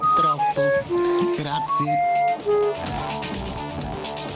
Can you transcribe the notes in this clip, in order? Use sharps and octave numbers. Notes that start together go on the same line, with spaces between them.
D#6
G#5
C#5
F4
A5
C#6
F5
G#4